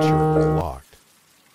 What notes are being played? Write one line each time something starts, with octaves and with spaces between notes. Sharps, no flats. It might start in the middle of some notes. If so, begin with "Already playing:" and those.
Already playing: D#3
D#3